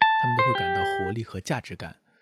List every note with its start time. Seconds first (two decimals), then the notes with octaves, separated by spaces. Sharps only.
0.02 A5
0.39 C5
0.55 G4